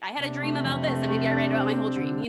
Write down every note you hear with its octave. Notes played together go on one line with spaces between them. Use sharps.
C3 D4
A3
F2
A3
A3
D4
C4
C4
D3